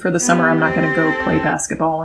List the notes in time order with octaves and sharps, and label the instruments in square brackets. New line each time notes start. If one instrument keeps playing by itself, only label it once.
[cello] B3 [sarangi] G4
[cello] C4
[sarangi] A4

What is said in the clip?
for the summer. I'm not gonna go play basketball